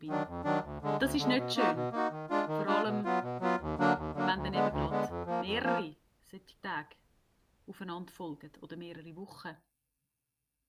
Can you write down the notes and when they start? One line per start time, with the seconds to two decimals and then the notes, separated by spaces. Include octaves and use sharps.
0.08 D#3 F#3 D4
0.27 F2
0.44 D#3 F#3 D4
0.63 D2
0.82 D3 G#3
1.00 D2
1.19 D3 G#3
1.37 B2
1.56 A#3 D#4 F#4
1.75 B2
1.92 A#3 D#4 F#4
2.11 D#3
2.30 G#3 D4 F4
2.48 D#3
2.67 G#3 D4 F4
2.85 B2
3.05 F#3 B3 F4
3.23 B2
3.41 F#3 B3 F4
3.60 D#2
3.79 D3 F#3 A#3 D4
3.97 D#2
4.15 D3 F#3 A#3 D4
4.34 D2
4.52 D3 G#3 B3
4.71 D2
4.90 D3 G#3 B3
5.08 F2
5.26 F3 A#3
5.45 F2
5.64 F3 A#3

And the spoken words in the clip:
bin. Und das ist nicht schön. Vor allem, wenn dann eben gerade mehrere solche Tage aufeinander folgen oder mehrere Wochen.